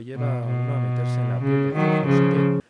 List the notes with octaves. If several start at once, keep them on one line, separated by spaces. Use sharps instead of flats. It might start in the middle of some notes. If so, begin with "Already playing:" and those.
B2
B2
C#3
D#3 F#3
C#3 F3